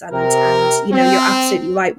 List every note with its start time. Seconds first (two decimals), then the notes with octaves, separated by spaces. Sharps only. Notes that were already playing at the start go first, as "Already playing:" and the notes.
0.12 C3 A#4
0.92 C4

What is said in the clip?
And, and, you know, you're absolutely right.